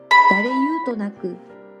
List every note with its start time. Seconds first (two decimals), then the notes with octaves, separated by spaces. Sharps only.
0.11 B5